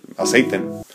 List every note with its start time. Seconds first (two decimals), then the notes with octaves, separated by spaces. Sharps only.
0.20 G#2 D#3 F#3 E4 F#4
0.56 G#2 E3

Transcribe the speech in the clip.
aceite.